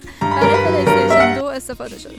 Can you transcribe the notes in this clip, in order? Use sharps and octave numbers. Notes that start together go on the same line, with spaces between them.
G2 A#5
B5
G2 A#4 A#5
B4 B5
F#3
G2 A#4 A#5
A#3 E5
F#5